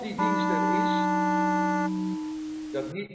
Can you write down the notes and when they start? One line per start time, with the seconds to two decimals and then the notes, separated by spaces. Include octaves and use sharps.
0.19 F#3 D4 D#4 A5 B5